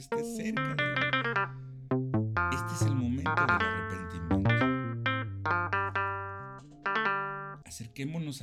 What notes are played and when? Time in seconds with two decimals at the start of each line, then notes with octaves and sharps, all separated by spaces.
0.12 A#3
0.35 A3
0.56 D3 C4
0.79 C3 D4
0.96 C4
1.01 D4
1.13 C4
1.24 A#3
1.36 G3
1.91 C3
2.14 A2
2.36 F2 F3
2.59 A2
2.81 A2
3.04 F2
3.26 A2 D#3
3.37 F3
3.48 F2 F3
3.60 A3
3.71 G2
3.94 F2
4.16 G2
4.31 G2
4.45 A#2 D4
4.61 C3 C4
4.84 A#2
5.06 A2 C4
5.28 G2
5.46 D#3
5.51 F3
5.73 G3
5.95 G3
6.40 C3
6.63 D3
6.86 G3
6.95 A3
7.05 G3